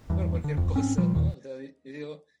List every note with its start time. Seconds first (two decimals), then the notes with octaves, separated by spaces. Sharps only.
0.10 E2 G2
0.44 D3
0.57 D1 F2
0.75 G#2 C4 C#4
0.98 A#2 F3 G3
1.15 D#2 A#2 D#3